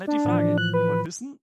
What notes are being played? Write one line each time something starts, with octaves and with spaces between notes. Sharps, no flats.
D4
A2 E3 F3
F#6
B4